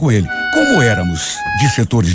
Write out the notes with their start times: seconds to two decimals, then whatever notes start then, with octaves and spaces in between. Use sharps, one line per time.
0.25 F#5
1.36 G#5